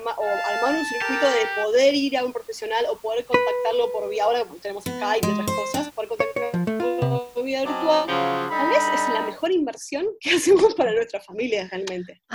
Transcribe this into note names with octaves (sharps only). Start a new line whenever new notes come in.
F5 A5
G4 A4 A#4
B4
B3
G#3
C5
D4
C#5
C#5
F3
A3
F4
C3
F#3 C4 C#4 D5 D#5 A5
C#3 F3 F#3
G3 D4 D#4 A4 B5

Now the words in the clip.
o armar un circuito de poder ir a un profesional o poder contactarlo por vía, ahora tenemos Skype y otras cosas, poder contactarlo por vía virtual, tal vez es la mejor inversión que hacemos para nuestra familia realmente.